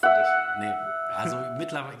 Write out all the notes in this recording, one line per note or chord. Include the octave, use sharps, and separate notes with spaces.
E5 F#5